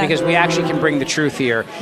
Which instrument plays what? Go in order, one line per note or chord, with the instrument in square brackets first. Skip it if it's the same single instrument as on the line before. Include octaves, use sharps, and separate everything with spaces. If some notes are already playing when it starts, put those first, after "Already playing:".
[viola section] E3 F3 [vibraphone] D#4 E4 F#4 [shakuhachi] C5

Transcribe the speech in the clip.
because we actually can bring the truth here,